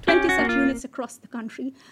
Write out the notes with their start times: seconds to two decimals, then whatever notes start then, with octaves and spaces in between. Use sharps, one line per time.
0.08 C#4 G4
0.29 F#4
0.39 A#3
0.49 F4